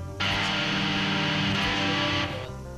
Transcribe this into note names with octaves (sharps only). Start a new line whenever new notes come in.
G2 D#3
G2 E3